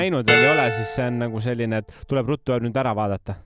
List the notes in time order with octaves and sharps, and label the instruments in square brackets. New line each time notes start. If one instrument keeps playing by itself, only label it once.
[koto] A4 F5 F#5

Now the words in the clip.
näinud veel ei ole, siis see on nagu selline, et tuleb ruttu nüüd ära vaadata.